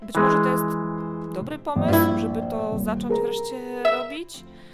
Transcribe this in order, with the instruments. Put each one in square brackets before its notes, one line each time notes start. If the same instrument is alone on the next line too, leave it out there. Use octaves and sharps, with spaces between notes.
[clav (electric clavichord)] E3 G#3
[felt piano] A#1
[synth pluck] G2 E4
[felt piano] D#1
G#4 A#4 A#5
[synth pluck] E5